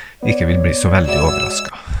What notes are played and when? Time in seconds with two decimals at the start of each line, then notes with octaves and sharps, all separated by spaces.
0.23 B3 C#5 D5
1.08 G#3 F#4 D5 E5 E6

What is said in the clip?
ikke vil bli så veldig overraska.